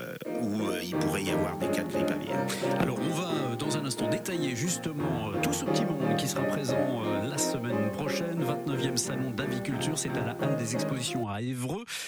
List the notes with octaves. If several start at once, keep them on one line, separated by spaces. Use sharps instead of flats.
F3 A#3 D#4
F3 A#3 D#4
F2 D#3 A#3 D#4 G4
F2 D#3 A#3 D#4 G4
G2 F3 G#3 C#4 G#4
G2 F3 G#3 C#4 G#4
C3 G3 C#4 F4 A#4
C3 G3 C#4 F4 A#4
A#2 G#3 C4 D#4 G4
A#2 G#3 C4 D#4 G4
A#2 G#3 D#4 A#4
A#2 G#3 D#4 A#4
A#2 F3 C4
A#2 F3 C4
F2 D#3 A#3 F4
F2 D#3 A#3 F4
D#3 G3 C#4 F4 G#4
D#3 G3 C#4 F4 G#4
G2 G3 C#4 G#4 D#5
G2 G3 C#4 G#4 D#5
F3 C4 D#4 A#4
F3 C4 D#4 A#4
G3 C#4 G#4 C5
G3 C#4 G#4 C5
C3 F3 A#3 F4
C3 F3 A#3 F4
C2 A#2 G3
C2 A#2 G3
C#2 C3 F3
C#2 C3 F3
D#3 G#3 C#4 G#4 D#5
D#3 G#3 C#4 G#4 D#5
F4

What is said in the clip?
où il pourrait y avoir des cas de grippe aviaire. Va dans un instant détailler justement tout ce petit monde qui sera présent la semaine prochaine, 29e salon d'aviculture, c'est à la halle des expositions à Évreux,